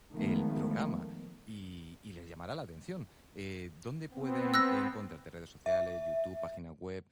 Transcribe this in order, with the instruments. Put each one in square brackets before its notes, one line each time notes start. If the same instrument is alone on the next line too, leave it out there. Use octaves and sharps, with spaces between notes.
[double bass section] D#3 F3 G#3 A3 B3
[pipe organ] B3 C4
[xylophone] E6 F#6 A#6
[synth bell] E5